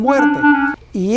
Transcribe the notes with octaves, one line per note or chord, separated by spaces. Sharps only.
C#4
D4
D4
C#4